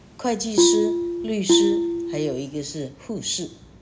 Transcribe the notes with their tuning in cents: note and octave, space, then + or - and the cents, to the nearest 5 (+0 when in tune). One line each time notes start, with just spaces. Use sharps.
F4 -20
F4 -45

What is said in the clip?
会计师、律师，还有一个是护士。